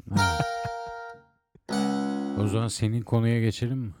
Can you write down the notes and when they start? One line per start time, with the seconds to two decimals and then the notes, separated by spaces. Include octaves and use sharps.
0.17 A#4 F5 G5
1.69 C#2 F#5